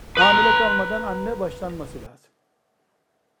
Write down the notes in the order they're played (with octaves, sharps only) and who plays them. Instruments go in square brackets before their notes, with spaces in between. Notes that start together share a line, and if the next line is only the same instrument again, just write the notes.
[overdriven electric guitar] B4 A#5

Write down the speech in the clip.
hamile kalmadan anne başlanması lazım.